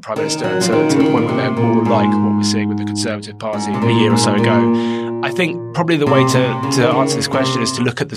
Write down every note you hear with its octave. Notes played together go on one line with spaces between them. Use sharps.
D#3
F#3
F3
D#3
C#3
D#3
A#2
C3
A#2
G#2
G#2
C3
A#2
G#2
A#2
C3
C3
C#3
D#3
C#3
C3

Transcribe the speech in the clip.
prime minister to, to the point where they're more like what we're seeing with the Conservative Party a year or so ago. I think probably the way to to answer this question is to look at the